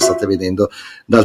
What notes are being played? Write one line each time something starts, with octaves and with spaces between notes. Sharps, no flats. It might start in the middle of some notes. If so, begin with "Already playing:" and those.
F4 F#4 E5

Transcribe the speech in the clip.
state vedendo dal